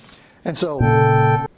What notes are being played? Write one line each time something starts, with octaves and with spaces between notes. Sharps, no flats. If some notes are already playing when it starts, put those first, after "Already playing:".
A#2 C#3 A4 G5